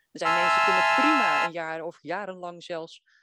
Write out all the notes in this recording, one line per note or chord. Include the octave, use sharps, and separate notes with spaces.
E5 G#5 A5 C6 E6 F6